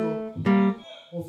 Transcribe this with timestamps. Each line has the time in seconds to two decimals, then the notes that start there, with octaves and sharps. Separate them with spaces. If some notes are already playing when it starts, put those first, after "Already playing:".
Already playing: A3
0.46 G3 A#3